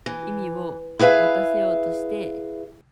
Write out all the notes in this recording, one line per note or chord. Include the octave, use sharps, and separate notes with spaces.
E3
E4 G#4 B4 E5 F5